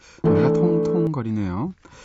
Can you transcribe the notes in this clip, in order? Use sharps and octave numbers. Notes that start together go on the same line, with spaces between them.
E3 A3 D4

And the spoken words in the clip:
노래가 통통거리네요.